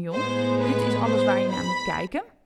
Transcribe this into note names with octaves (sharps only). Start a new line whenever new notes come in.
A2 G#3 B3 C5
B4
C5
B5